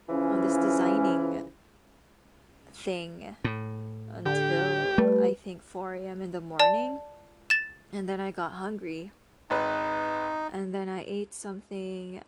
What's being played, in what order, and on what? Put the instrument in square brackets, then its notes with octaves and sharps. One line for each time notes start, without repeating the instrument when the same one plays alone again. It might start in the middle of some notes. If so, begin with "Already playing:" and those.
[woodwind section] C#3 E3 F3 C#4
[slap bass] A2
[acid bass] D3 [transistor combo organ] G4
[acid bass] G3 [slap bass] A3 [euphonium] B4
[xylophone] D5 A5
A6 E7
[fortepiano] G#1 B4 [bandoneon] D#4